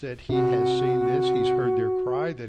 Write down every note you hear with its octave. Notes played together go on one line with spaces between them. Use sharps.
C3 F#4